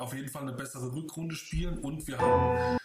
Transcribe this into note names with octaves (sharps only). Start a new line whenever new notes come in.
F2 B2 B4 A5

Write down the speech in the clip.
auf jeden Fall eine bessere Rückrunde spielen und wir haben